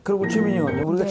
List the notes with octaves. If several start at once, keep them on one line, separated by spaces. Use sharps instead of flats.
A2 F3 A#3 A#4 A#6
F#1 C4 A#4 G6 C#7